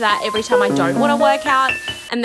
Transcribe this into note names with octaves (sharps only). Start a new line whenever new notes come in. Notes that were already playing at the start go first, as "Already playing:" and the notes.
C6
G7
B4
C#3
A#3
D#5
A6
E7
F#7